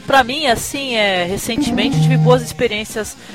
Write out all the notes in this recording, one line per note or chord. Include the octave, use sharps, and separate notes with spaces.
D4
A#3
B3
C#4
D#3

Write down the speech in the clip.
Pra mim, assim, é, recentemente eu tive boas experiências